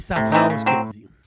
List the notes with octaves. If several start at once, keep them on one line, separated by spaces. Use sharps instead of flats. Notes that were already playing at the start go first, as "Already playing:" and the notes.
A2 C3
E3 C4 D#4
C#3
F#3 C4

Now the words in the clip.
sa phrase qu'il dit.